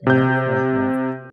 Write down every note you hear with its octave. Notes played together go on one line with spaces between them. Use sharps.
C3 G6